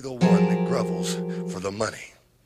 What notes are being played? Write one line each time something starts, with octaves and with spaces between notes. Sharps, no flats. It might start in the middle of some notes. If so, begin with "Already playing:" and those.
F3 F#3 G4 G#4 A#4 A5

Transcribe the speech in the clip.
the one that grovels for the money.